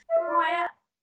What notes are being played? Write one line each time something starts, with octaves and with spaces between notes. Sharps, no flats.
E5
F4
D5
F4 F5